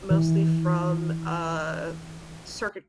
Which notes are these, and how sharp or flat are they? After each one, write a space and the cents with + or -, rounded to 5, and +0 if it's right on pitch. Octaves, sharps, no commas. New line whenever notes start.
E3 -25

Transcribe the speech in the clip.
mostly from uh, circuit